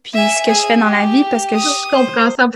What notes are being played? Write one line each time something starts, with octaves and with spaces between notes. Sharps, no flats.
E5 G#5
G#4 G#5
G4
D#6
C5